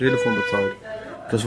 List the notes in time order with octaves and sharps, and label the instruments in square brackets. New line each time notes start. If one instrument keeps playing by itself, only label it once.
[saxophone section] B4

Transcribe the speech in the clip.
Telefon bezahlt. Das